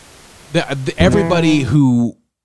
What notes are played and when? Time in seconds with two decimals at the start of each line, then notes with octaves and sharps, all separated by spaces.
1.00 F2
1.06 B2
1.13 E3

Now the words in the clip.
The, the, everybody who